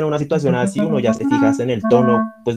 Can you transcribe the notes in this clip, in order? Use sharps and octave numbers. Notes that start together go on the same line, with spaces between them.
F3
F3
G3
G#3
A3
G#3
A3
C#4
D4
C#4
A3
A#3
A3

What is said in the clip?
en una situación así, uno ya se fija en el tono, pues